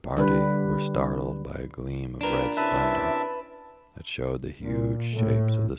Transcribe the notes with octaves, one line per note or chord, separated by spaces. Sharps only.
D3 G3 B4
A#2 D4 A#4 B4
C3 C#4 E4 B4 E5 A5
A#2
A2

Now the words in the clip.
party were startled by a gleam of red splendor that showed the huge shapes of the